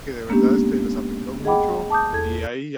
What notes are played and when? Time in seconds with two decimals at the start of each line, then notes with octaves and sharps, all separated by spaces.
0.29 G#3 A#3 B3 C#4 D4 G4
1.45 G#4 D#5 F#5 G5 B5 D6
1.90 A5 D6 D#6 G6
2.13 E2 A4 G#6